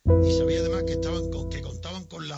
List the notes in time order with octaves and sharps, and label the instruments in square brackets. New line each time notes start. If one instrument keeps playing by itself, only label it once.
[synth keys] A1 F2 E4 B4